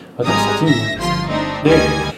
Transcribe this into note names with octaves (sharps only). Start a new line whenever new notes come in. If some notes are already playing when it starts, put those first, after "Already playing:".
G#1 G3 G#3 G#5 A#5 D#6
A1 E5 A#6
G1 F3 F4 C6
A3 C4 D4 D#4
D2 D#3 G3 D#5 G#5 G#6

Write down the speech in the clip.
私たちに言うんです。で、